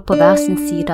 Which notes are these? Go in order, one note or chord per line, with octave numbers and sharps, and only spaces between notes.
D4